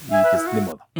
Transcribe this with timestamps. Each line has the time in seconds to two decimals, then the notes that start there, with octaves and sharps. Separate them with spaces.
0.11 E5 G#5
0.24 B4
0.35 E4
0.47 F#4